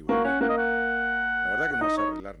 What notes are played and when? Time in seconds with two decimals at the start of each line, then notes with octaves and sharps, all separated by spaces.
0.09 A#3 F#4
0.25 C#4 F#5
0.41 A#3 F#5
0.49 D#5
0.58 F#5
1.72 F#5
1.81 D#4 D#5
1.97 C#5